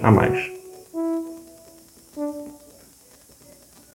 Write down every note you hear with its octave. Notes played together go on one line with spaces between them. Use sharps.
F#4
E4
D4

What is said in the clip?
a mais.